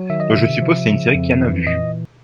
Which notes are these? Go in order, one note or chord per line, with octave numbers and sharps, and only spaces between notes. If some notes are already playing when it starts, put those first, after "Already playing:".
Already playing: F#3
D#3 E5
D#5
E5
C3
F3
C#3
F2
E3
A#2 D#5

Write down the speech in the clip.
Donc je suppose que c'est une série qu'Yann a vue.